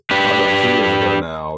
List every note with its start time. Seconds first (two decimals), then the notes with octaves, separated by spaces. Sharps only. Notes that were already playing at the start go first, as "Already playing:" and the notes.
0.11 D4 G4 B4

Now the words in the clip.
probably about two years ago now.